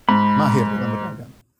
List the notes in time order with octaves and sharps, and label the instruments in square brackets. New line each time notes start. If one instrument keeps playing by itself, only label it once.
[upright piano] G#2 [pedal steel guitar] B5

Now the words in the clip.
mahir dalam berdagang.